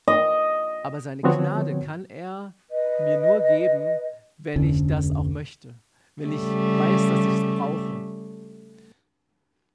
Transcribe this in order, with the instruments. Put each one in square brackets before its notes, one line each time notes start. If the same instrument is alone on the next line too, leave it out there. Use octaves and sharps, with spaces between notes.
[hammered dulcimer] D#5
[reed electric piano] D3 F3 B3 C4 F#4 C#5
[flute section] B4 D#5
[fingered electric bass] F1 D2 D3 C#4
[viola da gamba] C#3 G3 A3